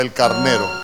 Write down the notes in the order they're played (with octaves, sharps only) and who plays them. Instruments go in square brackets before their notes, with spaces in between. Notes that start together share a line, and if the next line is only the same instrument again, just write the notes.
[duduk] F#3 [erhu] F6